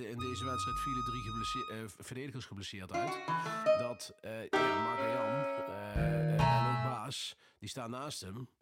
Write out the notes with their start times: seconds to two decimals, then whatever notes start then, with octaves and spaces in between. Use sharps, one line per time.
0.19 F#2 D#6
0.72 G1
2.94 F4
3.07 F#4
3.28 E3
3.46 A3
3.66 D#5
4.53 D#4 G4 A#4 E5
4.98 C#4
5.96 A#2 D#3
6.39 B2 A3 E5 G#5 A#5